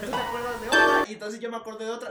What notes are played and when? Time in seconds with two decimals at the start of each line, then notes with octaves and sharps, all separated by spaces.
0.13 B4 A#5 B5
0.72 D4 E4 F#4 G#4 A#4 D5 A5 G6